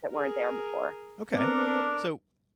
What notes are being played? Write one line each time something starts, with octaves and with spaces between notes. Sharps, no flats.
G#4 A#4
B3 C4 D4 A4 A#4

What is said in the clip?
that weren't there before. Okay. So